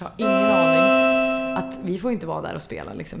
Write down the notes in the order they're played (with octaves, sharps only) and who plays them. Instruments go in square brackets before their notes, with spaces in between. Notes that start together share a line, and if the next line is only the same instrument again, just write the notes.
[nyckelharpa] C4 E5